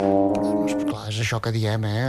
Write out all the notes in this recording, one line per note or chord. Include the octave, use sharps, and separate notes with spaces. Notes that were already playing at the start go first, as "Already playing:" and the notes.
Already playing: G2 D#4
G#2 D#4
D4
D#4
D4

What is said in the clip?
però no és clar, és això que diem, eh?